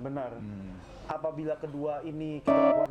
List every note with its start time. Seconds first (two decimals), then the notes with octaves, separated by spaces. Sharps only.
2.47 C#4 D#4 D5 E5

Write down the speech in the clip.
benar. Apabila kedua ini kita lakukan